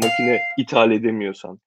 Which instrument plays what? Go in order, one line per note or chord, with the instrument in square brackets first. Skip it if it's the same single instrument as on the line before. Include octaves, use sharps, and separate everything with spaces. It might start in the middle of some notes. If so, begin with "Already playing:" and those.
[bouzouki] F5